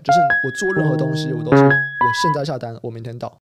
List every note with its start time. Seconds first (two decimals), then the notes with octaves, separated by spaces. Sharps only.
0.09 F5
0.30 G#6
0.76 D#3
1.52 C#3
1.70 G#6
2.01 B5